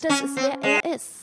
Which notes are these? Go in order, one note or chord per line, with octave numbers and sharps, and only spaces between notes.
C#4
C4
G#3